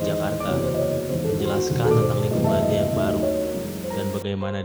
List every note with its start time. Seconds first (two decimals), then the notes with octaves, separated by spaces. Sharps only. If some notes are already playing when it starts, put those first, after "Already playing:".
Already playing: E2 D#3 G#3 D#5
0.48 F#1 E2 C3 F#3 C#5
0.64 C5
0.74 D#5
0.78 C#5
1.09 E2 D#3 G#3 C5
1.24 A4
1.40 F#4
1.55 F#4
1.70 E1 D#2 D#3 F#4
1.85 A4
2.01 C5
2.31 F#1 E2 C3 F#3 A3 D#5
2.47 E5
2.61 D#5
2.92 D#2 D#3 F#3 A3 E5
3.07 D#5
3.22 C#5
3.54 F#2 E3 G#3
3.84 C5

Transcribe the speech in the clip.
Jakarta, menjelaskan tentang lingkungannya yang baru dan bagaimana